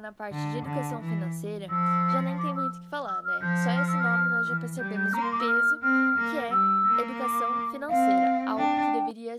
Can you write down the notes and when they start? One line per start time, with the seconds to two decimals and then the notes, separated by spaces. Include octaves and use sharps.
0.32 D3
0.66 D3
1.00 E3
1.70 F3 E6
2.39 D6
2.56 E6
3.07 E6
3.25 F6
3.41 F3 G6
3.76 F6
3.88 E6
3.99 F6
4.45 E3
4.79 G3 G6
4.96 G6
5.14 A#3 A#5
5.22 C6
5.31 D6
5.40 E6
5.48 F6
5.82 C4 F6
6.18 A#3
6.51 G3 E6
6.87 A#3
7.21 D6
7.89 C4 F5
8.58 D4 G5